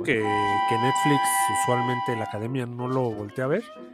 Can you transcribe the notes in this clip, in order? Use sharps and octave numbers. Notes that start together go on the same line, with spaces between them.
G5 B5